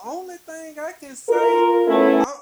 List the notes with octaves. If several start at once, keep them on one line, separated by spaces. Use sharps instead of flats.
F4 A#4
A3 B3 C#4 E4 A4